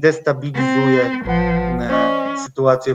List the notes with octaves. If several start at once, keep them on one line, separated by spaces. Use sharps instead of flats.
C4
A1 F3 B4 F#5
C#4 C5 D5 D#5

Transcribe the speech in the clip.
destabilizuje sytuację